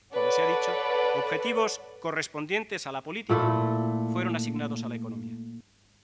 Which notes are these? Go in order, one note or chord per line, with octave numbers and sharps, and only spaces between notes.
A4 B4 C#5 D5 F#5
A#2 A3 E4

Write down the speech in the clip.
como se ha dicho, objetivos correspondientes a la política fueron asignados a la economía.